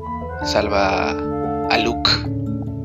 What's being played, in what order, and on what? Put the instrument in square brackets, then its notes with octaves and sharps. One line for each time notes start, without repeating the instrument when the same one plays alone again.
[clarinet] A#3 [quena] B5
[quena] C5 [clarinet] F#5
[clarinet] E5
A4
[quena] F5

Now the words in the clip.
salva a Luke